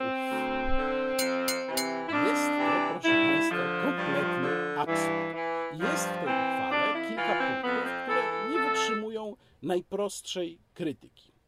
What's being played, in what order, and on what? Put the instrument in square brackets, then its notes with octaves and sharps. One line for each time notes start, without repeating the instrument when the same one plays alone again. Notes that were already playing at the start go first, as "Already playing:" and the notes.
Already playing: [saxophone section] C4
D2
D3
F2
C3 E3
E4
F2 D4
C3 E3
G2 E4
D3 F3
G2
D3
G2 E3
E3
G2 F3
E3 C4
F2 D4
E4
E3 F4
C4
F2 B3
C4
E3 A4
A4
F2 A4